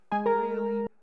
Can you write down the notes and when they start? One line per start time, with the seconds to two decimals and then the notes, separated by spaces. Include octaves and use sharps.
0.12 G#3 G#4 G#5
0.26 A#4 A#5